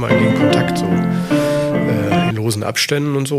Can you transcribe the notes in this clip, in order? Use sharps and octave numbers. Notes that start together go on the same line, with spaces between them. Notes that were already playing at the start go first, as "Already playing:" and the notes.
C3 F3 A3 C4 C5
A3
C4
D3 D4
F3 F4
F2 C3 A3
D3 D4
C3 F3 A3
F3 F4